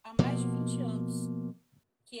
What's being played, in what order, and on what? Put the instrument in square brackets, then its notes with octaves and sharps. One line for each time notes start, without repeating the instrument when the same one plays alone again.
[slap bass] B2 F3 A#3